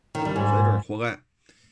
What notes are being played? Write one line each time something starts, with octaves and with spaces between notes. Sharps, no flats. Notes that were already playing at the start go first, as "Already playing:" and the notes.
D#3
G3
G#2